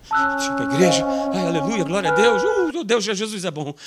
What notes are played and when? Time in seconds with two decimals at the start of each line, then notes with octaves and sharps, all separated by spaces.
0.11 C#4 A5 E6 F#6
0.81 C5 D#5 F5
2.05 B4 G#5 F6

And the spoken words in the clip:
Deixa eu ir para a igreja. Ai, aleluia, glória a Deus. Uh, Deus, Jesus é bom.